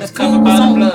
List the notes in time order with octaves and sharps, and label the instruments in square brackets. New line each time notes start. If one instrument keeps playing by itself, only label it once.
[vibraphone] A3 C#4 D4 C5 C#5 G#5